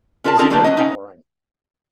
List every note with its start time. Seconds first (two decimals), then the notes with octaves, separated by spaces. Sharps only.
0.24 C#4 F4 A#4 D5 A5
0.38 C4 C#4 F4 G#4 A#4 D5
0.50 D3 F#3 G3 A3 A#3 D4
0.64 F#3 G#3 B3 C#4 D#5
0.77 C#4 D#4